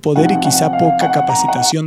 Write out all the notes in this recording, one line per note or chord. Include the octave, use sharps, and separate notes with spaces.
C3 F3 C4 F#5
F#5
F5
F#5
A#5
F#5